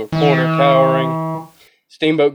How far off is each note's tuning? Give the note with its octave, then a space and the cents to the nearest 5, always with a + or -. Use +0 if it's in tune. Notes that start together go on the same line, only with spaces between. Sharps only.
E3 -40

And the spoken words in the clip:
a corner cowering. Steamboat